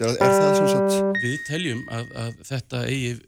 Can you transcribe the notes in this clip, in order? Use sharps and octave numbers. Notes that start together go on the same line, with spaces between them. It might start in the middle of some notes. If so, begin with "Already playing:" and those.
G3
A#6